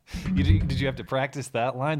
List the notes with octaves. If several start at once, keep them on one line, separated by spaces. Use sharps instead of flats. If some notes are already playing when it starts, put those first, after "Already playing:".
F3
F#3
F2
G2
F3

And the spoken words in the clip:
You, did you have to practice that line?